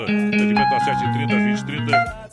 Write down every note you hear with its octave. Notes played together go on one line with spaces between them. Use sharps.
G#3
G#3
C2 G#5
C2
A#2
G#3
C2
A#2
F5